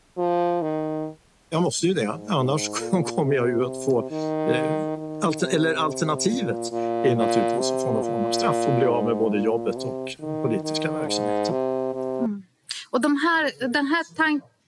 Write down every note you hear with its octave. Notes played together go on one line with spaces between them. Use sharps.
F3
D#3
G#2
G#2
A#2
C3
D#3
D#3
C3
A#2
A#2
A#2
C3
A#2
G#2
A#2
C3
D#3
D#3
G#2
C3
C3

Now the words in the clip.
jag måste ju det, annars kommer jag ju att få eh, alter, eller alternativet är naturligtvis att få någon form av straff och bli av med både jobbet och den politiska verksamheten. Och de här, den här tank,